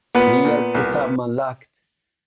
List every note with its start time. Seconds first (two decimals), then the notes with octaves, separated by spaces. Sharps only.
0.15 A#2 B3 B4
0.45 A#2
0.75 C2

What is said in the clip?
vi hjälpte sammanlagt